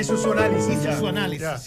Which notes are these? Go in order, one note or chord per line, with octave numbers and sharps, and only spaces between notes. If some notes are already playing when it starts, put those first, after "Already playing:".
Already playing: C#3
A3 B4
C#5
G#2 A4
A4
D3
D3